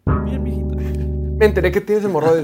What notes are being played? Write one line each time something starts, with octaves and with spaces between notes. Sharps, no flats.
D2 B2 G3 G#3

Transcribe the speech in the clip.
bien, mijita. Me enteré que tienes hemorroides.